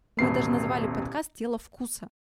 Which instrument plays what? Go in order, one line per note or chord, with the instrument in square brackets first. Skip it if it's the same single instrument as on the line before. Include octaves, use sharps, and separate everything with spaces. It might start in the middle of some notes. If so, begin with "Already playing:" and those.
[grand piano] D#1 A1 B2 B3 C7